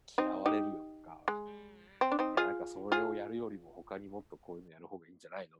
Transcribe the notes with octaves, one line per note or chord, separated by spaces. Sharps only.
C4 D#4
D#4 G4
G#3
C4
D4
C4 D#4
F4 G#4
F4 G#4